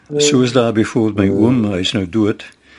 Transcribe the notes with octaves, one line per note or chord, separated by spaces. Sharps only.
D3
G2